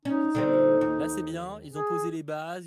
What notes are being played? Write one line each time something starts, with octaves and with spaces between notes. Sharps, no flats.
C#4 D#4
D3 G3 C4
D#2
G#4